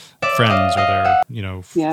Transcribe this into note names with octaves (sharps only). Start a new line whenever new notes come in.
D5 E5
D#5 F5
D#5 F5
E5 F#5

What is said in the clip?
friends or their, you know, yep.